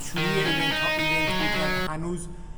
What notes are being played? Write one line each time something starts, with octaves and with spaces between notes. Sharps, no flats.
D#3
C#4
C#4
D#4
D#4
F#3
G#3
F#3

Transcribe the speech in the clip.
شروع Event, ها، Event بود و هنوز